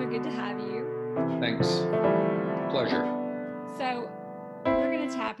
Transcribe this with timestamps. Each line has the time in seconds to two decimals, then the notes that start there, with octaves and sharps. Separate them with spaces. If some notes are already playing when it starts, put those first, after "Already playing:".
Already playing: B2 D3
1.16 C3 E3
1.60 D3 F3
1.93 A3
2.03 E3 G3
2.91 B3 D4
4.65 C4 E4